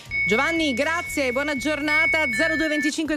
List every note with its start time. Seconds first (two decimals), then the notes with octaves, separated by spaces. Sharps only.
0.11 C#7
1.88 C#7
2.33 A6